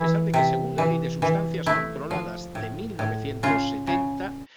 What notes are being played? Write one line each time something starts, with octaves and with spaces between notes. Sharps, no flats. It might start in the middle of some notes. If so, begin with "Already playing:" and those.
Already playing: E3 E4
C3
E3
E3
A3 E4
F3
A2
A2
C#3 F4
C#3